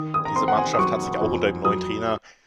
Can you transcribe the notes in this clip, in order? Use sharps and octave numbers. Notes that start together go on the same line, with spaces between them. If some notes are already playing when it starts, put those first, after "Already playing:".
Already playing: D#3 D#6
D#6
A#5
C4 C6
F#5
G#5
D#6
F#3 C#6
F2
F#3 D#6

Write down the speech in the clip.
Diese Mannschaft hat sich auch unter dem neuen Trainer